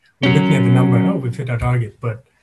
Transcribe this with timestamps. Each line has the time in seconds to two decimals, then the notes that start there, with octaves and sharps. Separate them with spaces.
0.23 F#3 C#4